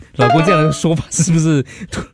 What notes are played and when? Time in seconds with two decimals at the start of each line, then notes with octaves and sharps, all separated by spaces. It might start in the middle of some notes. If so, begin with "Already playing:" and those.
0.21 G#4
0.30 F5
0.38 D4
0.47 D#5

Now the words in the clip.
老公这样的说法是不是？